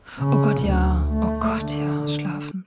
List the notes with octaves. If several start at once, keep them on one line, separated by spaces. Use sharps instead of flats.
C#3
D2
A3
D3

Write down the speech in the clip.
Oh Gott, ja. Oh Gott, ja. Schlafen.